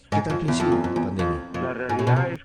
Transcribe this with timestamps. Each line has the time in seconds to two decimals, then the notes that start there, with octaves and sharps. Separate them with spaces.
0.12 G#2
0.30 F2
0.48 E2
0.60 F2
0.72 E2
0.84 F2
0.96 E2
1.19 F2
1.54 F2
1.89 G#2
1.99 A2
2.07 B2
2.16 C3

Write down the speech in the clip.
¿Qué tanto incide en la pandemia? La realidad es